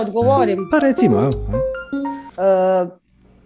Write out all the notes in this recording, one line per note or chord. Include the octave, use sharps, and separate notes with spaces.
G#2
F4
D6
F5
F#4
G#4
G#1
C5
F6
C#4
A#5